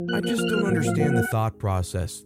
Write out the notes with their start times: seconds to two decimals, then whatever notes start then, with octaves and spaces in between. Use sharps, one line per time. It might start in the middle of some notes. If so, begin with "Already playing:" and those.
Already playing: F3
0.08 A#3 F#6
0.23 A#3 F#6
0.38 F3 F6
0.47 F#6
0.53 A#3 F6
0.65 F#5
0.69 A2
0.77 F#5
0.85 F3 F5
0.99 A#3 F#5